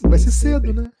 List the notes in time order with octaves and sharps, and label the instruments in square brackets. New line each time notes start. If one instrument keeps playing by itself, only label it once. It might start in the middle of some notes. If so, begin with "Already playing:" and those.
[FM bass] A#1